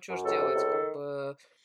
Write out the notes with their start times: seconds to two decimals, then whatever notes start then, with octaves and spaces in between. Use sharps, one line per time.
0.09 F#2
0.24 C#2 A4
0.40 C3
0.55 C#2
0.71 D#3